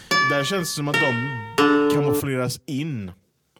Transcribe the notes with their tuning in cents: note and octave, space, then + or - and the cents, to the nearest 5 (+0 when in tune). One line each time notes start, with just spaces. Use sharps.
D5 -25
A#4 -25
D3 -15